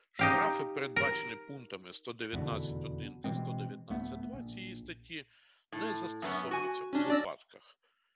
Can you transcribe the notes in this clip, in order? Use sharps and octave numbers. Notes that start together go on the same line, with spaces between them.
D#4 G4 F5
A#4
F1 E2 B2 D3
B2 E3 G#3 C4
D1 A3 B3
A#1
A2
F#2 B3 C#4
F#4 G#5
C#4 D4
D5 E6 A#6